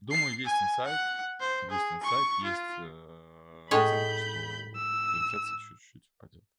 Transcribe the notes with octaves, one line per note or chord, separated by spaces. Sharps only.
C7
G#5
F#5
C5
G#4
C#6
F4
A2 G#3 C#5 B5 G6
E6